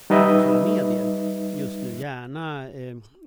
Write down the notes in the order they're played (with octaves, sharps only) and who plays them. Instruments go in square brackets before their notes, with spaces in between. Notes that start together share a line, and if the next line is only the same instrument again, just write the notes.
[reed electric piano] G3 D#4 B4 D#5 E5